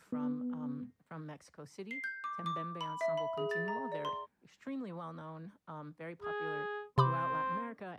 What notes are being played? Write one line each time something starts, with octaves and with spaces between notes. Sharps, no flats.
B3
C7
G6
D6
D6
B5
E5
B5
G#4
A6
A#5
D5
C6
G#4
C3 C4 B5 D6